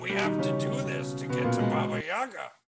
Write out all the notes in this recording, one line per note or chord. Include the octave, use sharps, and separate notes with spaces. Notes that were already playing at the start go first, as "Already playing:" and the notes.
Already playing: B2
G3 G4
D#3 D#4
C#3 C#4
B2
B2 B3
A#2 A#3
G#3
B2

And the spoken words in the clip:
We have to do this to get to Baba Yaga.